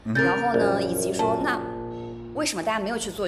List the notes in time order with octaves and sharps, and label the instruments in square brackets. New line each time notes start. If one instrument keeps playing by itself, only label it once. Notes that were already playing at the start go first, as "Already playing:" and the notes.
[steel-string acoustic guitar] C#3 A#4 [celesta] G6 A6
[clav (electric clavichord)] A#1 [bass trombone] F#2
[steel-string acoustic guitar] A#2 [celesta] A5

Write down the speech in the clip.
然后呢，以及说那为什么大家没有去做？